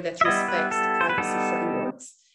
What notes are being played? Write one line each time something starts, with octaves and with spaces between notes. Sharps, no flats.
E5
G3 B3 E4 D#5
B4
A4
C5
B4
G3 B3 D#4 A4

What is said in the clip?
that respects the privacy frameworks.